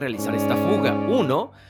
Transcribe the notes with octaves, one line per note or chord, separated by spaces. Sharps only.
G#2 C#4 D5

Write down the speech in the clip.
realizar esta fuga. Uno,